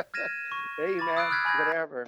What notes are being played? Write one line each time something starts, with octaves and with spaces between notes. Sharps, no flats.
F6 G#6 A#6 D#7 E7
C#6
B5 D6 A6
D#6 E6 F#6 C7 D7
D#6 F6 F#6 G#6 B6 C7
G#5 B5 G6 G#6 A#6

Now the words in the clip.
hey man, whatever.